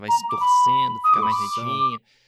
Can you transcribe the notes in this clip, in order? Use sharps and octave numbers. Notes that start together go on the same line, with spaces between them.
A#5
D6
B5
D#6
D6
B5
D6